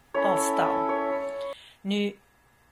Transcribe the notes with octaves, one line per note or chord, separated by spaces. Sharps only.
C#4 E4 A4 C#5 E5
C#5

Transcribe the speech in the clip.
als taal. Nu,